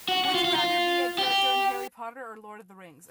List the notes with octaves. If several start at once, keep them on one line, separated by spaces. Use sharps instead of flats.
F#4
F#4
F4
F4
F4
G4